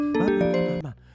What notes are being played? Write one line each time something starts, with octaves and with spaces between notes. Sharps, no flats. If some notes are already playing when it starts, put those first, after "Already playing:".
Already playing: D4
A#3 A4
G4
F3 D5
C5